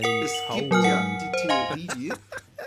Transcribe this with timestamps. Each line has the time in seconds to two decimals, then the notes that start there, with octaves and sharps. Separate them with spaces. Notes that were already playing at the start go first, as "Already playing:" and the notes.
0.02 A#4 F#5 C#7 F7
0.34 F#7
0.71 F#3 A#4 G#5 F6
0.84 F#5 C#7
1.34 C5
1.49 D#5 F5 G#5 C6